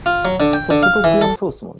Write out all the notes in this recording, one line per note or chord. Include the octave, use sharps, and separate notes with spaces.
F4
F#3
D3
G5
D3
F5
E3
A4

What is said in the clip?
ホットドッグ屋もそうですもん。